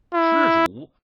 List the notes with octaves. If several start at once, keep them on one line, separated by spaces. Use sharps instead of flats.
E4